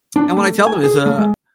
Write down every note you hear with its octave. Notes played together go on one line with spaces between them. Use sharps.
D4
A3
G#5
G#4
A3
G#3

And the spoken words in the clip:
and what I tell them is, uh,